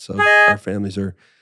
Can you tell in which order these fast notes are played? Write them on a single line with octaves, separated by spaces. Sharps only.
G#4 G#5 D#5